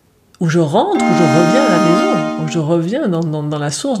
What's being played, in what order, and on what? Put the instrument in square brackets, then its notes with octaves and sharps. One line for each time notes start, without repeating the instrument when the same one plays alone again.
[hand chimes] A#3 G4 G5 [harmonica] D#4 F4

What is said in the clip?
où je rentre, où je reviens à la maison, où je reviens dans, la source